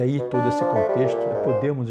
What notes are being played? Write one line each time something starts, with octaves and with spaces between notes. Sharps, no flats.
B2
D4
F3
A3
G3
A#2
G#2
C5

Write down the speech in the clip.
aí, todo esse contexto é podermos